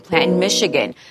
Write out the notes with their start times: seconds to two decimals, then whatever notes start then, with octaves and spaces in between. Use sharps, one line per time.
0.13 F#3 B3 D#4 A#4 B4
0.32 C#5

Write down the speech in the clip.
plant in Michigan.